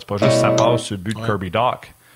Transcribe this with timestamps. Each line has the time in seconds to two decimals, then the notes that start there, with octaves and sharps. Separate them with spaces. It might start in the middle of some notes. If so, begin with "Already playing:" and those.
0.22 B2 G3 A3 E4 C#5 D#5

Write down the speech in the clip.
C'est pas juste sa passe sur le but de Kirby Doc.